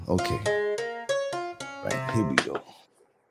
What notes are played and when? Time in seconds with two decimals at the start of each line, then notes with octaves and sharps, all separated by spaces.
0.18 F4
0.46 G#3
0.78 A#3
1.09 C#5
1.33 F4
1.60 C#4
1.91 C3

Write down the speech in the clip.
Okay. Right, here we go.